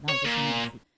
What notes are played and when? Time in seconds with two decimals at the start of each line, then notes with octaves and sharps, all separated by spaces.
0.09 C#5
0.25 A#2